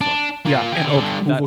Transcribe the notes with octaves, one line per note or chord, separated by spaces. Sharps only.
D4
A#3 F4
G4 G#5
D3
G2 D3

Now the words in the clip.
fuck. Ja, en ook hoeveel